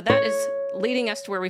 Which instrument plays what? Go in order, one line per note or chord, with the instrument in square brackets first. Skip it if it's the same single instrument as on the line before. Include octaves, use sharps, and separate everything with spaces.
[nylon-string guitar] C#5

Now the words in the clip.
that is leading us to where we